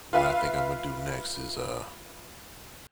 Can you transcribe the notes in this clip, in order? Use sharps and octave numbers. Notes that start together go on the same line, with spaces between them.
F4 B4 E5 F5